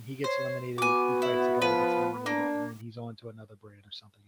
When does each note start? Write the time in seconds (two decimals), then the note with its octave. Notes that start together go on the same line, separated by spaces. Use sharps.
0.24 C5 C#5
0.78 B3 F#4 G#5 D6
1.22 E4
1.62 F3 B4
2.26 A#3 D4